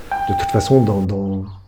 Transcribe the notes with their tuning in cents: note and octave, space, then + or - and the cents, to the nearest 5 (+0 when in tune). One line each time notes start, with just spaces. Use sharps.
G5 +15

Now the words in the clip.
de toute façon, dans, dans,